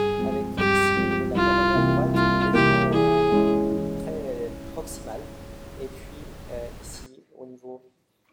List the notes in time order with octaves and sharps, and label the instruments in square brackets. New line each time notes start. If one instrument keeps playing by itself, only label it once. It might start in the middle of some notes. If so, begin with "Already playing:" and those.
Already playing: [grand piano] G2 [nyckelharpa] G#4
[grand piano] F3 G#3 C4
[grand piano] G2 [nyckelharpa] G4
[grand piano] F3 G#3 C4
[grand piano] C2 [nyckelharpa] F4
[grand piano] C3 E3 A#3
[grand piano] C2 [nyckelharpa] F4
[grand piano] C3 E3 A#3 [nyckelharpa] G4
[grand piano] E3 [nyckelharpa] G#4
[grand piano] G#3 C#4 E4
E3